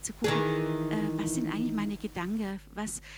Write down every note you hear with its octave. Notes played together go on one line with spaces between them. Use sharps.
D#3 E3 G#4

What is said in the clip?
zu gucken, äh, was sind eigentlich meine Gedanken, was,